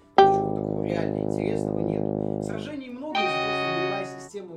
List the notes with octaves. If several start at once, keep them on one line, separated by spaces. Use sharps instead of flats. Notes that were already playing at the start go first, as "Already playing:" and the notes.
G#1 G4
C#3 F#4 D#5 G5